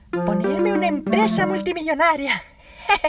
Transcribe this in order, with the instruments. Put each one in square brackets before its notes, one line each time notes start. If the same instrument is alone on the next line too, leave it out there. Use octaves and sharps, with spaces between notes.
[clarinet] F3 [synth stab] F4
[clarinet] G3 [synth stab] G4
[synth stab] F4
D#4
[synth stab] G3 [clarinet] A3
[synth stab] F3
[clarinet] A3
[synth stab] D#3 [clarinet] G3